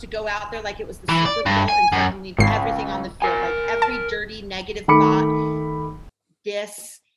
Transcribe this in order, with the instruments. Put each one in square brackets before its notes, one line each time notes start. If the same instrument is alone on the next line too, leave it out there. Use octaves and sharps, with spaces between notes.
[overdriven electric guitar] E3
D5
G2
G#5
F#2
[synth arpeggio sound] G#1 C7 [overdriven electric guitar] C#2
[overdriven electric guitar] A#4 G#5
[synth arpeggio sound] A5
[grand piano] D#3 A3 B5 D6 C#7